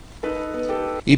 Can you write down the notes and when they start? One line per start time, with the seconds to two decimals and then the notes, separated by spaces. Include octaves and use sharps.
0.23 D#4 A4 B4
0.54 B3
0.69 G4 A4